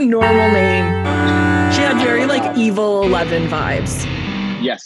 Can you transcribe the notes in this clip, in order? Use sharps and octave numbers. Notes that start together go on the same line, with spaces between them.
F#2 G4 A4 A#5
A2 F#3 D4
B1 A2 D3 B3
F#1 E2 C3
B2 D#3
G3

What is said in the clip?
a normal name. She had very Oh, like evil Eleven vibes. Yes.